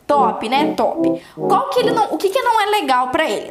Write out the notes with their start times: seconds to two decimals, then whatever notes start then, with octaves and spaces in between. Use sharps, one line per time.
0.11 G#2 F#3 A3
0.54 C#3 F#3 A3 D#4
0.95 C3 E3 C4 E4
1.37 D#3 G#3 C#4 F#4
1.79 F#2 C#3 E3 C4 E4